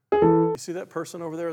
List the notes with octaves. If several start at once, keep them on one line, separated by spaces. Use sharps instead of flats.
G#4
E3 A4